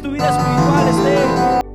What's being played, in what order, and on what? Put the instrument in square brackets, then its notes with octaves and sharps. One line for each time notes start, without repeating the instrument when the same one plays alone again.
[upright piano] D3 [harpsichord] B3
[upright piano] D3 [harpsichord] B3
[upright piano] E3 [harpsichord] F4
[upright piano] A3 [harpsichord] F4
[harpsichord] G3
B3
[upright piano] C4
[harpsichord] B3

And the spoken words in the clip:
tu vida espiritual esté